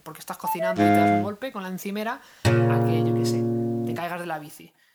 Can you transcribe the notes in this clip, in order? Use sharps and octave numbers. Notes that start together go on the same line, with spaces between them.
A5
E5
G#2 F5
A#2 C#3